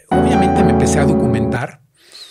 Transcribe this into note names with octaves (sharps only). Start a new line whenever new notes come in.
E2 C#3 F#3 A3 F#5
G5
E2 C#3 F#3 A3 G5
C#2 C#3 F#3 A3